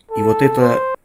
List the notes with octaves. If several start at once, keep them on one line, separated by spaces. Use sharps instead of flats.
A4
C5